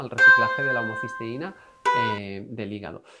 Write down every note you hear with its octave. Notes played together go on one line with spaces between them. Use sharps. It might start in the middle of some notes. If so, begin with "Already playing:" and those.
C5
B4